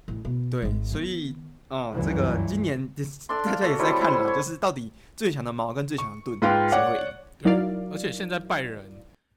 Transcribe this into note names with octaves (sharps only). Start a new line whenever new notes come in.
A1
B2
G#1 G#3
D#3 B3
F#1 C#2 G2 E3 F#3
D4 A4 D5 C6
F5
A3 F#4 A4 C6
F#3 G3 C4 E4
E4 F#5 C6
C#5
C#6
G#2 F4 B4 F5 G5
C#5 D5 F#5 D6
F#3 D#4 E4 A#4 D5 F5